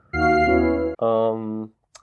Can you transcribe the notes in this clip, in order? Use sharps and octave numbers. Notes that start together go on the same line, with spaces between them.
D#2 F#4 F5 F6 C7
B3 C#4 E4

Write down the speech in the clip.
Mhm. Ähm,